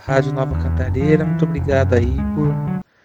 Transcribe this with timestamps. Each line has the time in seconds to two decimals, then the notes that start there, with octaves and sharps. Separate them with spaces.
0.08 D3
0.51 E2
0.82 F#1
1.00 F3
1.24 E3
1.58 F1
1.71 F#2
2.03 C#2
2.18 G#3
2.44 D3
2.67 F#3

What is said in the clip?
Rádio Nova Cantareira. Muito obrigado aí por,